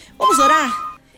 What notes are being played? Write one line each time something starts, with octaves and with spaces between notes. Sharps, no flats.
C6
E6
D#6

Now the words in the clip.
Vamos orar?